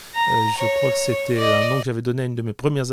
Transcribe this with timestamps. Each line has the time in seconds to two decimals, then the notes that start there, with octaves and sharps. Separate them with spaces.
0.15 A#5
0.58 C#5
1.37 D5 D#5